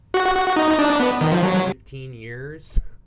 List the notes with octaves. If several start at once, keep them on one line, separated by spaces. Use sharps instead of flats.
F#4
F#4
D#4
D4
B3
D#3
F3
F#3